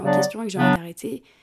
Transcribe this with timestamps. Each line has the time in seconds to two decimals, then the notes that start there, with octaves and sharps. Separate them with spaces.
0.03 C#3 F#3 B3 D4 D5
0.56 C#3 F#3 B3 D4